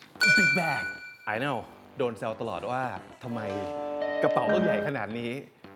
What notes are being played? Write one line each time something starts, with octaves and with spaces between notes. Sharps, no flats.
F#6 D7
D3
D#5
G#3 G6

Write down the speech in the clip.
big bag I know โดนแซวตลอดว่าทำไมกระเป๋าต้องใหญ่ขนาดนี้